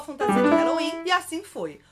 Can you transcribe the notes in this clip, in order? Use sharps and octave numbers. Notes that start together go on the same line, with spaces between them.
G#4
G3
B3
D4
E4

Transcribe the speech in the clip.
fantasia de Halloween e assim foi.